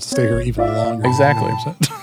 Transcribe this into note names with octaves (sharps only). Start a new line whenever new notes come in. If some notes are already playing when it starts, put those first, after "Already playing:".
C4 C#5
G#1
F4 D5 E5 F5
A#2
G5 A5 B5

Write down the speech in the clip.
to stay here even longer. Exactly. You know